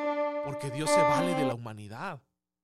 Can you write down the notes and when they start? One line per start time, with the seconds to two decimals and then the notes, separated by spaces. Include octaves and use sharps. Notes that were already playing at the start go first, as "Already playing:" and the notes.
Already playing: D4
0.85 D4
1.15 C4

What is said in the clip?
Porque Dios se vale de la humanidad